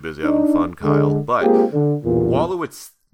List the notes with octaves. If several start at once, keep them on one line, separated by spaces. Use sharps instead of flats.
D4 D#4
D3 G#3
G#3 A#3 C4 F4 G4 G#4
D3
B1 E2 G2 A#2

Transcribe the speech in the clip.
busy having fun, Kyle. But Wolowitz's